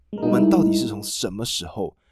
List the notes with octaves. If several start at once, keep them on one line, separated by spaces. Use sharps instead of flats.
G3 G#3 D#4 E4 A#4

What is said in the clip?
我们到底是从什么时候